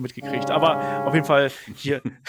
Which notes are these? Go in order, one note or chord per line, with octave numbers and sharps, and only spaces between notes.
G#2 C#3 G3 C#4 D4 F5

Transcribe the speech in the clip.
mitgekriegt. Aber auf jeden Fall hier,